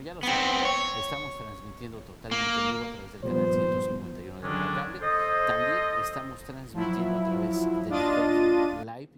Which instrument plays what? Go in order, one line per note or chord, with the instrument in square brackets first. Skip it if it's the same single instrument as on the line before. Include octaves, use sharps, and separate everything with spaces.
[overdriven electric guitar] B3 C4
C#5
A#3
[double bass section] G2 D#3 F3 [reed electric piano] A#2 G3 B3 [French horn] C5
[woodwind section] D3 D#3 F#3 G#3 C#4 D4
A4 C5 D#5
[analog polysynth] F3 F#3 E4
D#2 D4 F4 D#5 A6 D#7